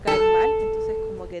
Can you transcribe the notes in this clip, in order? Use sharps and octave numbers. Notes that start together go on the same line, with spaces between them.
A4